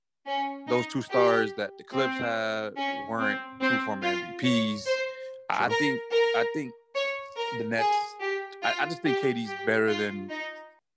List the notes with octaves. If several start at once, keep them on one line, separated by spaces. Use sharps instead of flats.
C#4
D#4
G4
C4
C#4
C4
C4
F4
C#5
C5
A#4
A#4
C#5
A#4
G#4
G4
F4
G4
G4
F4
D#4